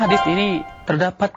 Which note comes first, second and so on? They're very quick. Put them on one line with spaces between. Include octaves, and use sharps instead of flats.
C6 G5 F5